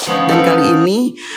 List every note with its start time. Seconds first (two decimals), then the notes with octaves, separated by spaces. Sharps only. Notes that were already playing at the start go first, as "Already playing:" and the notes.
0.07 F3 B3 C#4 D#4
0.29 D#4 A4 A#4